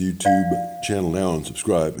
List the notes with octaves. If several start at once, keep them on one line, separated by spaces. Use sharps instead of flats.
D5 F5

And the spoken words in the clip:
YouTube channel now and subscribe.